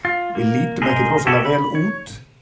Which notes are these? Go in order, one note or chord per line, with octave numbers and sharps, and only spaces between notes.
F4
A#3
G#4 A#4 C5 D#5
B3 E4 F#4 G4 A4
B5
C#5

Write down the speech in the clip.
Við lítum ekkit rosalega vel út